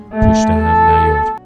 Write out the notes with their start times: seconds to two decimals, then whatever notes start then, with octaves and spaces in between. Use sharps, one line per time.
0.13 A3
0.56 A4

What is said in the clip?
پشت هم نیار.